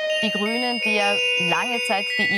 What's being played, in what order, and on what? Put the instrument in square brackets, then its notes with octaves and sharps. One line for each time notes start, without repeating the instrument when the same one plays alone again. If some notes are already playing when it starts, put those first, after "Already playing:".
Already playing: [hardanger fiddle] D#5
[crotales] F7
C#7
[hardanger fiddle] B4 [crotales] D#7
[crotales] F7
F7
F7
F7
C#7
C#7
B6